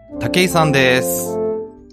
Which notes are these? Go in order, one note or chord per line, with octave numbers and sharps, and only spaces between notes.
F2 F3 C4 D4
C4
C4 C5
A3 A4